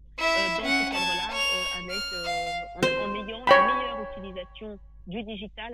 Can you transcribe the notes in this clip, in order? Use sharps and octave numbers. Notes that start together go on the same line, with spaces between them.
E4 E5
C#4 F#5
A5 G#6
C#5 F7
F6
F5
C5
C#5 G5 B5